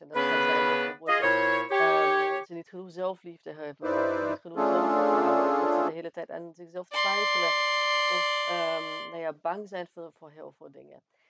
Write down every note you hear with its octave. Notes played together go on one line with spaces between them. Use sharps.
C#3 B3 C#4 D4 B4
F4 G#4 D#5
A#2 E4 C5 C#5
G4 C#5
G2 D#4 E4 B4 C5 D5
A3 C#4 D4 F4 G#4 A4
D5 C6